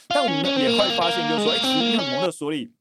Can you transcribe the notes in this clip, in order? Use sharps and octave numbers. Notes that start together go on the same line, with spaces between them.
F4
C#4
C#4
C4
A#3
C4
A#3
A#3
G#3
A#3
C4
A#3
C#4